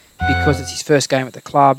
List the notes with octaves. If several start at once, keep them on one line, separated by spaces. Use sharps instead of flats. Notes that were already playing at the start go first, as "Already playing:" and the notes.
F2 F#5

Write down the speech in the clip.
because it's his first game at the club.